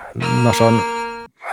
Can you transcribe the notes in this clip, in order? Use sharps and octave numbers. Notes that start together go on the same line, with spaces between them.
A#3 F6